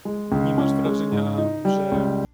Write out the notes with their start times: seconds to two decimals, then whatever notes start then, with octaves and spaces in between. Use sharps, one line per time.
0.05 G#3
0.32 C#2
0.58 C#4
0.86 G#3
1.12 G#2
1.38 D#4
1.65 G3
1.92 C#2